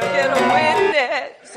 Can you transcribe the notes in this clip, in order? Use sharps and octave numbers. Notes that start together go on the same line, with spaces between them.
F#3 D5 F5
C4
A#3 B3 D#4 F#4
A2 A#3 F#5 A#5
G#3 A3 G4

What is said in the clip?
I get a witness?